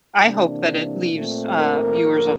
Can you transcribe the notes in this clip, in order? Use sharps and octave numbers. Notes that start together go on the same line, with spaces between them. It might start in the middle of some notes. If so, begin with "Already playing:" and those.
C3 E3 A#3 D4
A#2 A3 C4
A#4
A2 F3 A#3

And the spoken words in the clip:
I hope that it leaves uh, viewers of